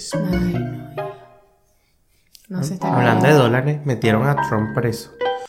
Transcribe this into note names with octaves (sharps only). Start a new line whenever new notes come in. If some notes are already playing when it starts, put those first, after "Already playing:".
E3 D4 C#5 B5 G6
B1 F4 F#6 C#7
B2 E5 F5 G6
G4 D#5 F5 G#5 C6
E3 F#3 C#4 E5 G#5 B5
C#2 G4 F5
A#5 B5 G6
A#4
B4 G5